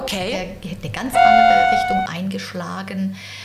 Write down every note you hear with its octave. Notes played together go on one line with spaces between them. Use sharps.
F5 F#5